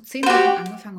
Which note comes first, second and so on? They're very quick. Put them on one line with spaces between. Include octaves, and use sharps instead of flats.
C5 F#4 G4